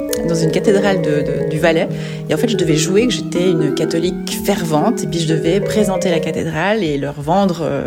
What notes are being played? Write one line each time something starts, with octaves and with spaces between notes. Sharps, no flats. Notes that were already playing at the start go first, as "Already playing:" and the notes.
Already playing: D4 C#5 D#5
A4 B4
A3
A4 B4
E3 G#4 A#4
G#4 A#4
D4 A#4 C5
A#4 C5
E3 B4 C#5
A#4 C5
E3 A#4 C5
B4 C#5
E3 G#4 A#4
G3
D#3
D#3
D#3 G4 A4
F#4 G#4
D#3
E4 F#4
G3 E4
D#4
E3
B3 D#4 F4
E4 F#4
B3 F4 G4
E4 F#4
A3 F4 G4
F#3
A3
A3
G3 F#4 G#4
D#3
D#3 F#4 G#4
G4 A4
D#3
B4 C#5
F#3 C#5 D#5
C5 D5
F#3
A#4 C5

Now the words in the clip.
dans une cathédrale de, du Valais, et en fait, je devais jouer que j'étais une catholique fervente, et puis je devais présenter la cathédrale et leur vendre